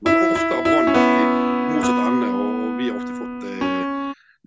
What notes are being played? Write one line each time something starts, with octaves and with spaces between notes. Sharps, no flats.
E4
E4
E4
C#4
B3
B3
C#4